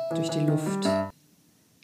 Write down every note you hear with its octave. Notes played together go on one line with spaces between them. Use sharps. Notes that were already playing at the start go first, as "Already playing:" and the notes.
Already playing: E4
E3
E3
D#3
G3
G2 E4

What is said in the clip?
durch die Luft.